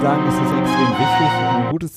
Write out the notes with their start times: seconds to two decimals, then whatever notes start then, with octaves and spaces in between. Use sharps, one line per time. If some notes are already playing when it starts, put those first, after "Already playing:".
Already playing: C3 F#3 C4 D#4
0.66 G#5 C6
0.95 A#2 F3 C4 F#5 A#5